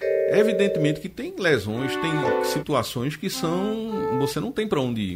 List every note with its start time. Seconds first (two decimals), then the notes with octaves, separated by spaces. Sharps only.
0.01 G4 A4 A#4 C5 C#5 D#5
1.73 D4 F#4
2.23 C4 A4 B4
3.34 C4
3.89 A4